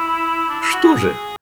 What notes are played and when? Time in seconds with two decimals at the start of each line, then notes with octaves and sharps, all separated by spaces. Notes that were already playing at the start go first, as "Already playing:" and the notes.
Already playing: E4
0.49 D4
0.61 E4
0.73 F#4
0.84 G#4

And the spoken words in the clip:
Что же,